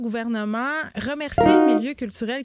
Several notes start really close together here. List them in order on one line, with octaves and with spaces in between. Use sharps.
F5 A#4 E4 D#4 F#4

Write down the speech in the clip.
gouvernement remercier le milieu culturel